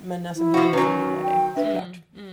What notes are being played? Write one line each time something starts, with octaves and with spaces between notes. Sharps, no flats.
E4
F3 F#4
D#3 F#3 C#4 F#4 B4
G5
D4 B4 E5